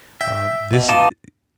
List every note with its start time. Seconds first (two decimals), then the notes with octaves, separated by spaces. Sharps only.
0.21 E5 G5
0.73 B2
0.89 D#4 F4 A5 D6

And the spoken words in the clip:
Um, this